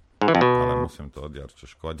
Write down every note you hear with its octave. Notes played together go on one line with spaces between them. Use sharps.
G#2
E3
F2
B2